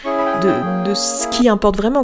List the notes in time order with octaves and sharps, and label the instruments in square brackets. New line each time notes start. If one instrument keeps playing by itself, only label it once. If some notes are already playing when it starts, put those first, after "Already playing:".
[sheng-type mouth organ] C#4 E4 G#4 C#6
B5
G5
G#5
G5
A#3 C#4 G#4
A#3 E4 G#4